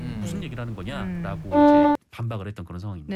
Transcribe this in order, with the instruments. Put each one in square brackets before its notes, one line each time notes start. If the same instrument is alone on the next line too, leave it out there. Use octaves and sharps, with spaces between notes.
[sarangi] D4